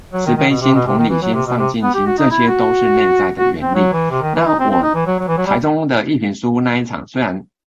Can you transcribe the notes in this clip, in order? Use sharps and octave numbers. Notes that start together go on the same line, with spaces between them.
F#3
D#3
D#3
B2
C3
B2
C3
D#3
E3
F#3
C3
B2
C3
B3
G4
F#4
D#4
E4
F#4
F#4
C4
F#3
E3
C3
D#3
E3
D#4
C4
C4
D#4
E3
F#3
F#3
E3
F#3
G3